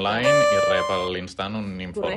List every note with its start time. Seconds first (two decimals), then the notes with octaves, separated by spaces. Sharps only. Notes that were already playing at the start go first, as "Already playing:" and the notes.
0.23 D5
0.74 C6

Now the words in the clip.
online i rep a l'instant un informe.